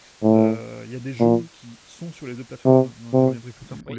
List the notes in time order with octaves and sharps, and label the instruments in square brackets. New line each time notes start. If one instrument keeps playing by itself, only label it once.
[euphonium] A2
A#2
C3
C3